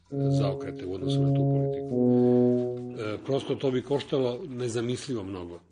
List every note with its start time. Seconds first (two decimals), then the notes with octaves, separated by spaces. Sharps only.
0.12 C#3
1.02 C#3
1.91 B2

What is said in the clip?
zaokrete u odnosu na tu politiku. E, prosto to bi koštalo nezamislivo mnogo.